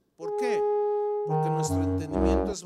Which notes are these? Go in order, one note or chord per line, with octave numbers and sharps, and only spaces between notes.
G#4
D#3
F#2
C2 F#2